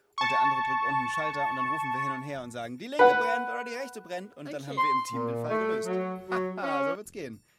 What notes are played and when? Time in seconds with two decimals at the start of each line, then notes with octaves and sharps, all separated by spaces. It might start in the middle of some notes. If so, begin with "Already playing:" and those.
0.18 A5 C#6
2.99 B4 F#5
4.78 C6
5.12 A#2
5.49 A3
5.85 F#3
6.28 F#3
6.63 C#4